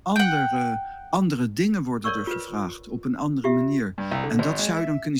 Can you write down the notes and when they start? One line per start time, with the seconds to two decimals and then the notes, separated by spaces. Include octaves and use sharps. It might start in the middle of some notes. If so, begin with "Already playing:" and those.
0.16 F#5 G5
2.04 A#4 C#5 D5 C#6 E6
2.27 F4 B4
3.44 F4 G4 E5
3.98 G2
4.12 C2
4.24 D3
4.39 G#1
4.59 G#3
4.77 E5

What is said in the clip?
andere, andere dingen worden er gevraagd, op een andere manier. En dat zou je dan kunnen